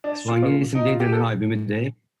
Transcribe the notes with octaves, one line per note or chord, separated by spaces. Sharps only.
D4
F4
D#4
F4
G4
A4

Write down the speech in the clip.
E, Vangelis'in Blade Runner albümü de